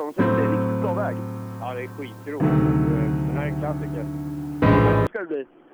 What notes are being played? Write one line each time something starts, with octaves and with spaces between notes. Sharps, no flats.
A2 F#3 A3 C4
D2 C3 D#3 F#3 A3
A#1 A2 E3 G#3 C#4